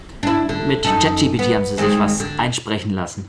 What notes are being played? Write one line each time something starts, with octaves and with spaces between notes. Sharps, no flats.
D4 E4
D3
F#2 D#4 A4
B3
D#3 G#3 C4
D3